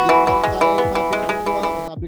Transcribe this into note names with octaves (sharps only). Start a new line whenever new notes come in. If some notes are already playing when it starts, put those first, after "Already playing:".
Already playing: B3 F#4
E3
E3
G#3
E3
B3
E3
G#3
G#3
E3
E3